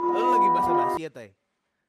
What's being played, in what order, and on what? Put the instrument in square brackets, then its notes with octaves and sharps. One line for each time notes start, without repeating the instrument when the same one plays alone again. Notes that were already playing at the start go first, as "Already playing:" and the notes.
Already playing: [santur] G#3 F4 B4
B3 D#4
B3
D#4
B3 G4
F4
D#4 G4